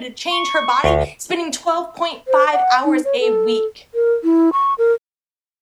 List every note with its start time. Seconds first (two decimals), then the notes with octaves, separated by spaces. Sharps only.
0.31 C#6
0.84 D2
2.28 C5
2.53 F#5
2.85 D#4
3.05 C#5
3.20 A4
3.94 A#4
4.24 E4
4.53 C#6
4.78 A#4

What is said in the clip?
to change her body, spending 12.5 hours a week.